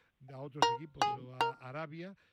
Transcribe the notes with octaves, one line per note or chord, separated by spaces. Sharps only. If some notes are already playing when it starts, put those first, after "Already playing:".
A#4
G#4
A#4